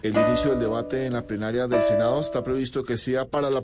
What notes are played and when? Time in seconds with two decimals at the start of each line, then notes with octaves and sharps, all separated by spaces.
0.14 D4 B4 D#5
1.72 E4 D5